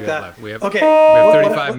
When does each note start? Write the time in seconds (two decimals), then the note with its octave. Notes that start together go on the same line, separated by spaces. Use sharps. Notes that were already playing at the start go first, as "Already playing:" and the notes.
0.81 D#4